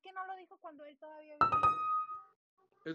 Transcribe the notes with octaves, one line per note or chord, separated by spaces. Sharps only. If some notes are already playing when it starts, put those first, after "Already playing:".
E6
D#6
D#6